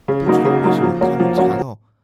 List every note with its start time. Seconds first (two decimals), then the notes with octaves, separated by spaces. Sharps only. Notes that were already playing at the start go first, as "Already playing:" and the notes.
0.08 C#3
0.26 F#3 A#3 D#4 F#4
0.45 C#3
0.64 F#3 A#3 D#4 F#4
0.82 F3
1.01 A#3 C#4 F#4
1.20 F3
1.38 A#3 C#4 F#4